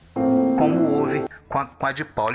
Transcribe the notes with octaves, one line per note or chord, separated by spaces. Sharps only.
A2 F3 A#3 C4
E4
D4
G4
A4